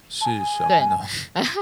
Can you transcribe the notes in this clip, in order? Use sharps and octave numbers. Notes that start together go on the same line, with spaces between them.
A5
G#5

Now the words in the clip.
是什么对呢？